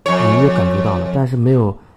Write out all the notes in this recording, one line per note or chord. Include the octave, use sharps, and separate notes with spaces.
F2 C#5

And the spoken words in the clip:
隐约感觉到了，但是没有